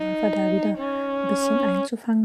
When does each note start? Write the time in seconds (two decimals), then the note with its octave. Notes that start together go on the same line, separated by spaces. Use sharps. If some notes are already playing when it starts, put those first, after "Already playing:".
Already playing: D#4
0.78 C#4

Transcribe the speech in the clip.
Läufer da wieder ein bisschen einzufangen,